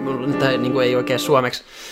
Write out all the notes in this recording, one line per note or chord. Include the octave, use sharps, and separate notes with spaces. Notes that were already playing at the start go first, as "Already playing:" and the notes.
Already playing: F3 G#3 D4
F3 G#3 D4
C4